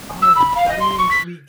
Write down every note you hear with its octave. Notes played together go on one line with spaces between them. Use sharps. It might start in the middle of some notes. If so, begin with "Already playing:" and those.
E6
B5
F5
D#5
C6
C#6
B6